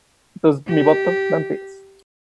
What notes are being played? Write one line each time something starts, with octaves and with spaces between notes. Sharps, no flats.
G4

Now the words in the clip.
Entonces, mi voto, vampiros.